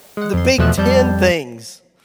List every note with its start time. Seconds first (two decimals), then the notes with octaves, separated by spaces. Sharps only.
0.17 G#3 F#5
0.34 F2 C6
0.58 E2 B2 F3 A3 F#6 E7
0.78 F2 G3 A5 G6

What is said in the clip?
the big 10 things.